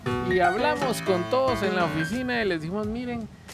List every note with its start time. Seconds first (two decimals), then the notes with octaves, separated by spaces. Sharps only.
0.06 B2
0.31 A#6
0.44 F#5
0.58 B3
0.82 A1
1.06 A2
1.48 A2
1.63 G#3
1.80 F#1
1.99 G6